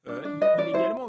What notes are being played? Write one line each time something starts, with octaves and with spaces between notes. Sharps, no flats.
D4
D4
B4 D#5
C#4 D5
E4 C5